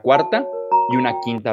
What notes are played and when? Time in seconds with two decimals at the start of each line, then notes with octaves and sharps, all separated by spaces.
0.14 F#4 A5
0.34 C#5
0.53 A#4
0.72 F#4 A#5
0.90 F#4 B5
1.09 F#4 G5